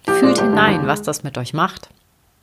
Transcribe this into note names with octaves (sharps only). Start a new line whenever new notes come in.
A#1 G4
A#2 G#3 D5
G1 G4
G2 D3
D#2
G#3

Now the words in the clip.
Fühlt hinein, was das mit euch macht.